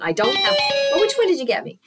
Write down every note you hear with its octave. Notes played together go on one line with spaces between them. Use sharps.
G4
G5
D5
G#5
C#5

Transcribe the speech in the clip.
I don't have. Well, which one did you get me?